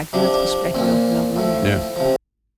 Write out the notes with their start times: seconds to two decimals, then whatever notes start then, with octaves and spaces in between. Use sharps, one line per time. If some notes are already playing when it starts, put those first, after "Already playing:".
0.13 C3 F3 D4
0.34 D4
0.75 A#2 F3 C4
1.36 A2 F3
1.96 C3 F3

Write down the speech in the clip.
ik denk dat het gesprek hierover wel belangrijk ja. is.